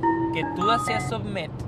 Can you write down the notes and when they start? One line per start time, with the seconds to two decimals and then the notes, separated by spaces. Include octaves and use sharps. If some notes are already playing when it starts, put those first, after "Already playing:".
0.03 E4
0.43 D4
0.61 D#6
0.88 F#5